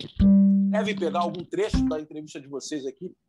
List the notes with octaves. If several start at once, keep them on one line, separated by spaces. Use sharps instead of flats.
G3
C4